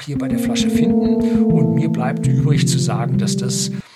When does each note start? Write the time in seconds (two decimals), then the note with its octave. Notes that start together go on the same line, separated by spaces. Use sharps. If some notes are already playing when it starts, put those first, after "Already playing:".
0.16 C4
0.31 A#3
0.46 A#3
0.60 A3
0.75 A#3
0.90 A3
1.05 A#3
1.20 A#3
1.35 A3
1.50 E3
2.24 C3
2.39 D3
2.55 F3
3.14 G3